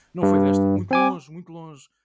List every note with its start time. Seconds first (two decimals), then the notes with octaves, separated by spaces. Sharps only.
0.23 G2
0.91 C4 G#5 D6